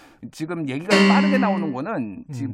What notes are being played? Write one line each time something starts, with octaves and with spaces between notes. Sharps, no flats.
G3 G#3 C#4 D#4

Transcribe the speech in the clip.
지금 얘기가 빠르게 나오는 거는 지금 음.